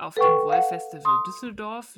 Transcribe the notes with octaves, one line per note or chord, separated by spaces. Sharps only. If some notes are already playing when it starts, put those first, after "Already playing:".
A4 B4 F#5 G5 C#6
F5 F#5
C6 D#6